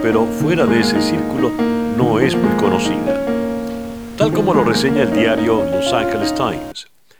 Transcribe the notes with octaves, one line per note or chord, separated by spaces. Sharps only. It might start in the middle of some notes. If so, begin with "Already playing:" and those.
Already playing: C#4 D#4
A#3
D#3
A#3
G#3
A#3
D#4
D#4
D#4
A#3
D#3
F3
A#3
G#3
A#3
D#4
C#4
A#3
D#3
F3
G#3
A#3
A#3
C#4
D#4
C#4
D#4
C#4
C#4
F4
F4
D#4